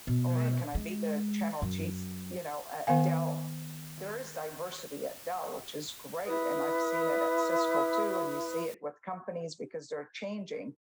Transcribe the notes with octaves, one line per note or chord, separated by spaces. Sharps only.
B2
G#3
F#2
D#3 B3 A#4 F5 G#5
E4 B4 D#6